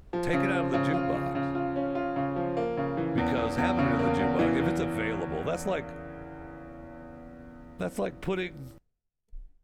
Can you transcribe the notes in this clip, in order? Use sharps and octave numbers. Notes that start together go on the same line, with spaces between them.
F3
C#3
F3
C#3
F4
C#3
C#3
F4
C#4
F4
C#3
F3
A#3
C#3
E3
E2
E2
E2
C#3
A#3
E2
E3
E2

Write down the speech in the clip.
Take it out of the jukebox because having it in the jukebox, if it's available, that's like that's like putting